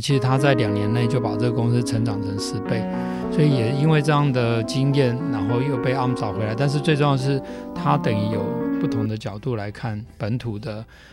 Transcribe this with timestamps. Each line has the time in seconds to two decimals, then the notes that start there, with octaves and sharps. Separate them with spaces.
0.10 G#3
0.38 D#4
0.67 B3
0.95 G#3
1.23 D#4
1.52 B3
1.80 C#4
2.09 A#4
2.37 F#4
2.65 F#3
2.93 B2
3.23 A3
3.51 G3
3.79 D#4
4.08 B3
4.36 E4
4.64 C4
4.92 A4
5.20 C#4
5.49 A#4
5.77 F#4
6.05 C4
6.34 G3
6.62 F4
6.91 G3
7.19 D4
7.48 B3
7.76 F3
8.04 D4
8.33 A#3
8.60 C#4
8.90 G#4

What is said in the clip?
其实他在两年内就把这个公司成长成十倍，所以也因为这样的经验，然后又被 ARM 找回来。但是最重要的是，他等于有不同的角度来看本土的。